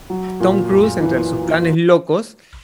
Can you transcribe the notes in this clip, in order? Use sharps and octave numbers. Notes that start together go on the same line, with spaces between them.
F#3
A#2
F#2
E3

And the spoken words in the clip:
Tom Cruise, entre sus planes locos,